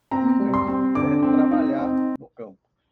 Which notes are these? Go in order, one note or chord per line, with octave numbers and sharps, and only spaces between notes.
C4 A#5
G3
C6
C4
D3 D6
C4
D#4
C4